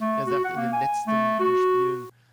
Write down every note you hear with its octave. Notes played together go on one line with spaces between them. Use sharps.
A3
F#4
F#5
A#3
G#5
A3
F#4